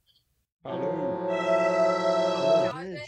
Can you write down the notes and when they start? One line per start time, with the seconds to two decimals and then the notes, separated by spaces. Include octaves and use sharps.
0.68 A2 F3 F#3
1.27 E5